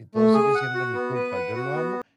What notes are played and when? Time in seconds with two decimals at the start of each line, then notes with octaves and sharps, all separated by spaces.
0.15 A3
0.34 G#4
0.55 F#5
0.75 F#4
0.94 B3
1.14 B4
1.35 F#5
1.55 F#4
1.75 B3